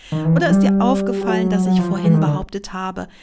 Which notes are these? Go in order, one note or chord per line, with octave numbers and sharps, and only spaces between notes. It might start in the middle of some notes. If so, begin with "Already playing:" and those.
D#3
E3
F3
G3
G3
F#3
F#3
F3
F3
E3
D#3
D3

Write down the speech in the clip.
Oder ist dir aufgefallen, dass ich vorhin behauptet habe,